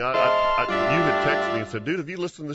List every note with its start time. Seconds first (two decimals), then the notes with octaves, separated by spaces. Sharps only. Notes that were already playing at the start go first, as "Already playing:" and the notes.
0.14 G#4 C5 D#5 E5 A5 C6 F6
0.68 G2 G3 A3 D4 F4 G4 D5 E5